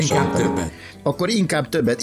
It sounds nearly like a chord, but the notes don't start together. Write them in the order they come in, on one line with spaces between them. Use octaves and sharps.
G#4 A#4 C#4 G3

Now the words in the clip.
inkább mint többet. Akkor inkább többet.